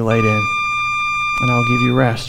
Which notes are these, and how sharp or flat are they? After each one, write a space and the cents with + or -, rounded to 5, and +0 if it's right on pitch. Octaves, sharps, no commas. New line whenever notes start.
D6 +30